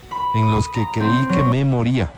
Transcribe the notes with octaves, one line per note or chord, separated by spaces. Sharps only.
B5
D#6
A#5
C4
F#3